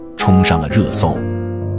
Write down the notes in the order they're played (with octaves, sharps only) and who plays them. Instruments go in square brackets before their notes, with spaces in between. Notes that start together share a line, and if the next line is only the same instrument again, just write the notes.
[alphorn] G#3 [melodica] B3 G#4